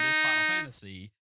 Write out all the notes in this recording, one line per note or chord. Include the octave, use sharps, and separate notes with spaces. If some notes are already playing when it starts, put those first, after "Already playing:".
Already playing: D#4